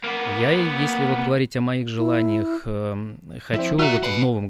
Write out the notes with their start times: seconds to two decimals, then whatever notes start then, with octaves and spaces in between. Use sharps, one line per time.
0.04 A#3 B3
1.98 E4
3.54 F3 C4 E4
3.79 F4 F#4 E5 A#5 E6
4.03 B4 D#5 F#5 B5